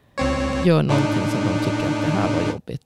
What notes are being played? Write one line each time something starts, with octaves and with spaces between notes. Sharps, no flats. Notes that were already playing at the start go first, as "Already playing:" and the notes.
C#2 C4 C#5
A2 D4 D#4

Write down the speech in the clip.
gör någonting som de tycker att det här var jobbigt.